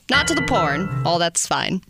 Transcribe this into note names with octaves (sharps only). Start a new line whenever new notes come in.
A#1 E3 F6 B6 C7 F#7
A#1 D#3 D4
C5 E6
C3 G#4 A#6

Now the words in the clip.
Not to the porn, all that's fine.